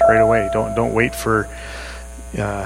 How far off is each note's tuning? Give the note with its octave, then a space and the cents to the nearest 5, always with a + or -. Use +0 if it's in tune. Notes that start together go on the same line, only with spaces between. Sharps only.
E5 +30